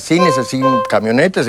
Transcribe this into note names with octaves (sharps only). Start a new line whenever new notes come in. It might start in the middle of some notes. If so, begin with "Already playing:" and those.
C5
C5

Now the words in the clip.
cines así en camionetas,